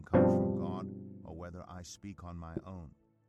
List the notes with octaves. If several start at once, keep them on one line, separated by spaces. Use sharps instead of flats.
G2 B2 F3 G3 C4 D4